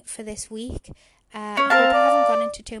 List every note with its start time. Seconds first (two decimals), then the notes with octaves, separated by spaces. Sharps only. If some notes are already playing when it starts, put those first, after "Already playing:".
1.57 C#4 C#5
1.70 C4 A#4 F5 A5
1.94 D5